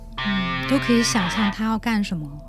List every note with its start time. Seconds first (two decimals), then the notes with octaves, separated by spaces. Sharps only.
0.18 C3
1.15 C3
1.26 F#2
1.36 A2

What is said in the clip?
嗯，都可以想象他要干什么。